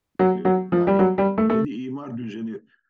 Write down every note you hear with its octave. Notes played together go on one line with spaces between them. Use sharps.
F#3
F#3
F3
G3
F#3
G3
A3
A3